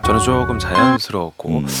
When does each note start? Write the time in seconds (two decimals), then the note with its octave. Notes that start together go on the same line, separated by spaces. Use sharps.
0.03 D1 F#2 F#4
0.75 C4 C6 G#6